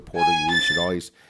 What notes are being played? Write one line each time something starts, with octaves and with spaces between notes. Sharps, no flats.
G#5
A6